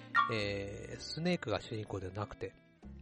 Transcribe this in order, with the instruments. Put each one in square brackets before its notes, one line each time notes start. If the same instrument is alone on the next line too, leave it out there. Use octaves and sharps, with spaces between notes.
[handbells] C#6 D6 F6 A#6